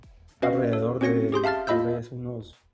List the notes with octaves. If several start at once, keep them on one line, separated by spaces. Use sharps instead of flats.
C#4 F#4 B4 D#5 F5
A4
C4 C#4 F#4 C#5 A#6 C#7
G4 G#4 C6 G6
E5 F5 A5 F6 A6
A#3 F4 D#5 B5 E6 G6